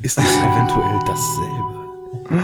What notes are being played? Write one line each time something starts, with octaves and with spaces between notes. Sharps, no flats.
D#1 G#1 C3 D4 F#4 G4 B5